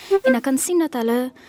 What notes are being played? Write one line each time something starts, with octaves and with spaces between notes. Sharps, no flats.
G4
C5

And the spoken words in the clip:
En ek kan sien dat hulle